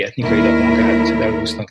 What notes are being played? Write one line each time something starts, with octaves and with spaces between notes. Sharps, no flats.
D#2 G3 A3 E4 A#4